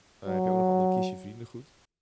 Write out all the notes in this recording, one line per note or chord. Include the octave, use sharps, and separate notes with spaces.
F#3